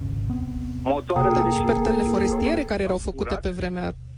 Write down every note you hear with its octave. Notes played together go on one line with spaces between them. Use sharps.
G#1 C#3
B3 C4
C3 A#3 G#4 A4 G5 A#5 D#6